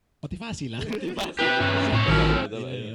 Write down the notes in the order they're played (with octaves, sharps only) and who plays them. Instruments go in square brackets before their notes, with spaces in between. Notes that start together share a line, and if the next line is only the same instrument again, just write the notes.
[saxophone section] B3 B4 [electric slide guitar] C4 G4
[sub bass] G2 [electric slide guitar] C3 C#4
[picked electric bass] A2 [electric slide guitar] C4 C#5
[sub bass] A1 [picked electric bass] D#3 F#3 [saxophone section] F3 E4 A#4